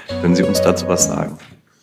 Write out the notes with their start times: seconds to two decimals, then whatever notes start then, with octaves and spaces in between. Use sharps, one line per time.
0.09 F#2 F#3 B3 C#5
0.20 B4
0.32 B4
0.43 C#5
0.54 F#2 F#3 B3 D#5
0.99 D#2 D#3 G#3 C#4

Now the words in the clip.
Können Sie uns dazu was sagen?